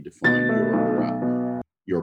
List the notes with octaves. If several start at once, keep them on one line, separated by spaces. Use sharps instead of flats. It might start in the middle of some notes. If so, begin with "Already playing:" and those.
B2 A6
A3
B1
B1
B2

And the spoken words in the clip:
defined your uh, your